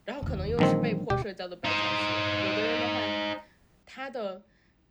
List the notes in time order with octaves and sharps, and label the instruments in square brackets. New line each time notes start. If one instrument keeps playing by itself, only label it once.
[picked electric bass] F1 D#2
[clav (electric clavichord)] A#1 D#3 C4 [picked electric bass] E3 F#3 G#3
[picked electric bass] D1 B2 [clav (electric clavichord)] G4
[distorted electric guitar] D#4 C5